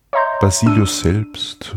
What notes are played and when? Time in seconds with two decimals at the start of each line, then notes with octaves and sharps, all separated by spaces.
0.13 C#5 D#5 E5 A#5 C6 G6
0.66 D4 E6 D#7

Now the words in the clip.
Basilius selbst